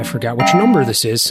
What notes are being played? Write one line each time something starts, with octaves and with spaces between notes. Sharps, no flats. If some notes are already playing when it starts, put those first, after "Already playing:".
Already playing: F3 A#3 C#4
G3 C#4 D#5 G5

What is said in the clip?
I forgot which number this is.